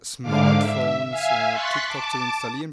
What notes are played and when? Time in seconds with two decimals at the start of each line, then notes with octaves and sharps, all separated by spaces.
0.22 G#2 D3 F5 D6
0.58 E5
1.08 E5 F5 G#5
1.52 C6 C#6 F#6 A6 B6
1.85 A5 D6